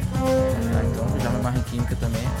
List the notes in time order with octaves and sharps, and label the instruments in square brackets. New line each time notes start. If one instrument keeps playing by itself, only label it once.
[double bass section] F2 C3 C4
A#3
G#3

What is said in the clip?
Eu Ah, então eu já me amarro em química também,